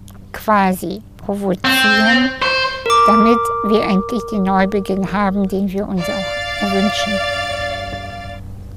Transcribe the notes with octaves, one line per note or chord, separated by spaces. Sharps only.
C4
C5
A#4 D6
D5 F5 A6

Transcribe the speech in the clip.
quasi provozieren, damit wir endlich den Neubeginn haben, den wir uns auch erwünschen.